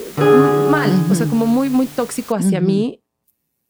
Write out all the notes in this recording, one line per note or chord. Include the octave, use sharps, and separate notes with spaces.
D3 G#4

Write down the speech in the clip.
mal, o sea, como muy, muy tóxico hacia mí.